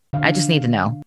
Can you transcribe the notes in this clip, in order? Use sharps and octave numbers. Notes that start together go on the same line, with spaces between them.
D3 F5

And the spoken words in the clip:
I just need to know.